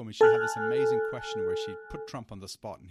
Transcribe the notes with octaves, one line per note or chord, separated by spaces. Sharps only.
A4 G#5 F6 F#6